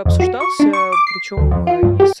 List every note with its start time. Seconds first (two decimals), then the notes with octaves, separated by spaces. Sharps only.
0.05 F2
0.20 F#4
0.40 C#6
0.60 D4
0.73 C#6
0.92 D6
1.07 C7
1.37 D2
1.51 F2
1.67 F4
1.83 G2
2.00 G4